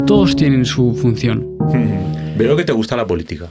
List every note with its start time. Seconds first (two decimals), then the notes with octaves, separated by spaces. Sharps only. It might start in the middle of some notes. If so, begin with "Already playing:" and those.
Already playing: D2 C#3 C#4
0.33 D2
0.75 F#3
1.18 F#3
1.60 D#2 D#3 D#4
2.04 D#3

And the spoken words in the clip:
Todos tienen su función. Veo que te gusta la política.